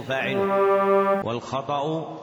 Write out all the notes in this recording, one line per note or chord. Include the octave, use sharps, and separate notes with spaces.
G3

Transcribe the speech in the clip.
فاعله. والخطأ